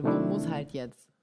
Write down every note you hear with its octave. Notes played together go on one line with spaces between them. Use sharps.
C3 D#3 A3 C4 D4 E4